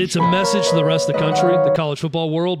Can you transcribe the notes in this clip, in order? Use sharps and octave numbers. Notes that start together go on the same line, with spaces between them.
A#2 F3 G#5 B5
A#4 C#5
B4 D#5
G#2 D#3 F#3 B4 D#5
F#5
C#5 F5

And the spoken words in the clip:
It's a shot? message to the rest of the country, the college football world.